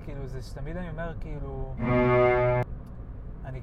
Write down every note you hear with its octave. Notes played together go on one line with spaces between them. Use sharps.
B2